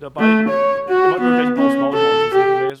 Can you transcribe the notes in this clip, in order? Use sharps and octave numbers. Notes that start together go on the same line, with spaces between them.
A3
C#5
F#4
B3
C#4
A4
G4